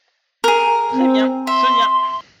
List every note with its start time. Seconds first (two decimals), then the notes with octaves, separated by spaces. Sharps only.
0.44 G#4 A#4
0.93 C4
1.47 E5 C6